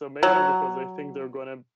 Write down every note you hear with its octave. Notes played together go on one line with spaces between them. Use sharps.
F#3